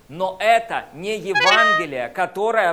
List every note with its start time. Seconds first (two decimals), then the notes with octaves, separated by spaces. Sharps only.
1.35 G#5
1.40 B4
1.46 C#5
1.51 F#4
1.56 D#5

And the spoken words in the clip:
Но это не Евангелие, которое